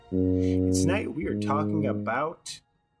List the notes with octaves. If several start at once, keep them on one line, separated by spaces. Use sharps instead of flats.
F#2
G#2